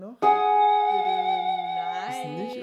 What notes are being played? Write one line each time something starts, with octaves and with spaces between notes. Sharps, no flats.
G#4 F#5 G#5